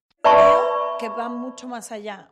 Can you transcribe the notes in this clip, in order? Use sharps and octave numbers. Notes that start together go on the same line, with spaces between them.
B4 D5 E5 A5 B5 C#6